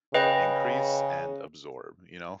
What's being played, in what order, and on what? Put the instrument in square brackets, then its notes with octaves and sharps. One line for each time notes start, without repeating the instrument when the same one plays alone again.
[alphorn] C#3 [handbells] B4 D#5 G5